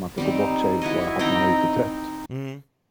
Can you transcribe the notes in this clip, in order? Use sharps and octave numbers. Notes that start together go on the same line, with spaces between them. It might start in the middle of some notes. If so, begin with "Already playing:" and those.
G3 C4 D#4
E4 F#4 C#5 D#5
C4 D#4 G5 A#5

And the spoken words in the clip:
man inte går bort sig bara för att man är lite trött. Mm.